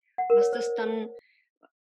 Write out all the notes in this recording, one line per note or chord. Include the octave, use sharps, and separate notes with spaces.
F#5
A#4
C#5
C5